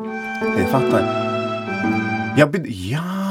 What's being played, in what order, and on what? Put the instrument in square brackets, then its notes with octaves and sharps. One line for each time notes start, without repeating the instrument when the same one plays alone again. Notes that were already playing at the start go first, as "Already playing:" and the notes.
Already playing: [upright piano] A3
[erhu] G5
[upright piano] A3
B3
[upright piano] B2 [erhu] E5
[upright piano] A2
[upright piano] G2 [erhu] G5
[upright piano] A2